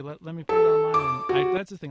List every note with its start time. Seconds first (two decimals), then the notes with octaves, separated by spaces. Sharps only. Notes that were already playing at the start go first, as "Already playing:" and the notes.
0.49 A4
0.94 D6
1.29 F#4